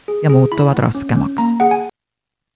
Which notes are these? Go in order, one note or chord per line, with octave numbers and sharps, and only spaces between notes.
G#4
G#4
E4 B5
B3
C#4
C#4
A#3 A#5
G#4 F#5
G#5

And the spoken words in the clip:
ja muutuvad raskemaks